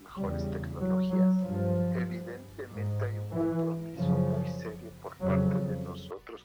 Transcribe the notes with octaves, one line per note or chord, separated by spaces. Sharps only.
E2 C#3 G3
F#3
F#3
G2 F3
G#2
E3
F#2 C#3 F3
F2 C#3 F#3